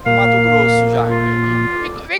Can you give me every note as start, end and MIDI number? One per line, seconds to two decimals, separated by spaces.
0.06 1.66 46
0.06 1.33 58
0.06 0.95 77
1.08 1.87 65